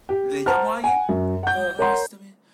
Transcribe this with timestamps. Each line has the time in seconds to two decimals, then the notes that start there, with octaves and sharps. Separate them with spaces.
0.09 G4
0.46 C5 F#5 A5 A#5 F6
0.84 F#5 G#5
1.09 F#2
1.43 F#5 G6
1.79 A#4 C#5 F#5 A#5 C6